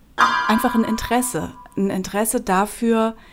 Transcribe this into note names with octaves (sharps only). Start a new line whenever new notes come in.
B5 C6 D6 F6 G6 G#6